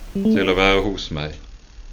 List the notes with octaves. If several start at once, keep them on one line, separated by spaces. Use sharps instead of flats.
G3
A3
D4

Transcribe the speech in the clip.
til å være hos meg,